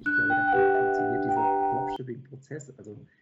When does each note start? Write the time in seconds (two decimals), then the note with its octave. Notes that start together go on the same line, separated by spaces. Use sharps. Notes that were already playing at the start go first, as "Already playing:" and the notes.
0.06 D4 F#6
0.30 G5
0.48 G5
0.52 G4 B4 F#5
0.75 E5
0.98 D4 F#5
1.29 G5
1.37 A#5
1.44 G4 B4 G5
1.60 G5